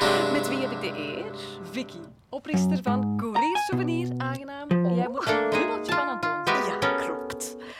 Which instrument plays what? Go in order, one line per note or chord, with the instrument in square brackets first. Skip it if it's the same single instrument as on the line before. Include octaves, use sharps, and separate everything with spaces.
[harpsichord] G2 C3 F#3 G#3 D4
[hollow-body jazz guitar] F#2
G#2
A#5
G#5
B2
F3
[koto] A3 A#3 D4 A4
G#3 D#4 G#4
F4 A5
F4
G#3 B3 F#4 G4 B4 E5
B3 C#4 A4 A#4